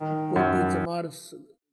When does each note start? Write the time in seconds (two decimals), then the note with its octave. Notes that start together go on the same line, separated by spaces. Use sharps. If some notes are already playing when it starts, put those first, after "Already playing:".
Already playing: D#3
0.36 F#2